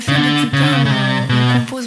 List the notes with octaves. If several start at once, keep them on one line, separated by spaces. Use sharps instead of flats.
C#3
D3
C#3
D3
C#3
C#3
C3
B2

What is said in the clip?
fait. Depuis peu, on, on compose